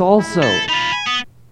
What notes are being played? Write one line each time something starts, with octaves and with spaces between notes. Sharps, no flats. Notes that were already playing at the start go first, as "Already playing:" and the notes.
E4
A4
D#4 F4 B5
G#5
B3 D#6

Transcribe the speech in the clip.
also.